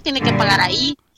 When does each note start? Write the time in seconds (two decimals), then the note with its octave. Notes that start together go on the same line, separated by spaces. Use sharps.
0.20 F#2 A#2 D3 G3
0.53 E4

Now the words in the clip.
tiene que pagar ahí,